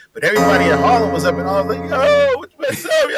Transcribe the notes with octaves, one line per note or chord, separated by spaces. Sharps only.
F2 C#3 D#5 D#6